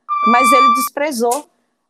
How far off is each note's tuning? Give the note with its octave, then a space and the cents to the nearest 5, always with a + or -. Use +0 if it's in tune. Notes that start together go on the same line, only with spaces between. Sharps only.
D6 -5